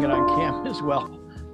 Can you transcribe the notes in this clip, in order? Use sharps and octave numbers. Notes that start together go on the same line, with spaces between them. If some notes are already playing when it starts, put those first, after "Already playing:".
Already playing: D4
F4